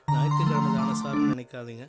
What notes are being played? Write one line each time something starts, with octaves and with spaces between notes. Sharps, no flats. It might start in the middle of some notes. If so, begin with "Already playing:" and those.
D3 A#5
C6
F3 A3
C6
D3 D6
A3 D4